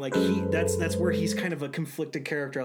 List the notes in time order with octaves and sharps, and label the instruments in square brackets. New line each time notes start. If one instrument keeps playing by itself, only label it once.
[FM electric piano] F#2 G#3 A4 B4 C5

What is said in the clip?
Like he that's that's where he's kind of a conflicted character.